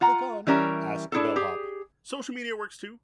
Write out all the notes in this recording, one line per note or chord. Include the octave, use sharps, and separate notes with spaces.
F4 F#5 A#5
E3 G3 C#4 A#4 C5 E5
D4 E4 G#4 A4
G4 G#4